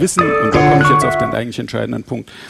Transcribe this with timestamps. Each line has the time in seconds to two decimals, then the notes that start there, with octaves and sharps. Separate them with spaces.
0.19 A4 D5 D#6
0.54 D3 F4 C#5 F#5
0.81 C#6 F#6
1.02 E5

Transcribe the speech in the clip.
wissen, und da komme ich jetzt auf den eigentlich entscheidenden Punkt,